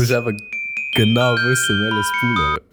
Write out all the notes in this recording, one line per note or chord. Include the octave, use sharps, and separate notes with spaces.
D#7
D7
D#7
G7
F6
G6
G7
B5
C#7
D#6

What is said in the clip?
musst eben genau wissen, welches Poulet.